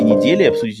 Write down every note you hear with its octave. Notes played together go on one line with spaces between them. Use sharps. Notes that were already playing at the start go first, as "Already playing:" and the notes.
Already playing: G2 C5 D5 D#5
C5
A#4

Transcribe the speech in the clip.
недели, обсудить